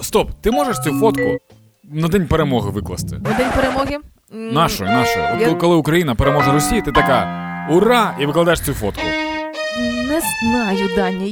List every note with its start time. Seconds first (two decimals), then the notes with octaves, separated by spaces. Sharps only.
0.52 F#5
0.71 C3
0.87 C#4
1.18 B4
2.41 F#3
2.59 E2 G2 C3
2.77 D#1 E2 G2
2.98 C#2 G#2 E3 F#3
3.21 C#3 G3 G#3
4.86 A#4 F5
5.31 F3
6.23 C5 C#5 D#5 D6
6.39 G1 D3 F#5 D#6 B6 D#7
6.95 F2 F5 G5 C6 G#6 F#7
8.97 D#4
9.53 D#5
10.21 A5
10.73 A#4